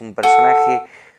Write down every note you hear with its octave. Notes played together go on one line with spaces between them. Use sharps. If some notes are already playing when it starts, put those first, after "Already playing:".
F#4 A4